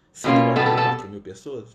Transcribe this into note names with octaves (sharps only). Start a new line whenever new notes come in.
B2 G3 A#3 C#4 F4
B2 G3 B3 A4 A5
A4 A5
A4 A5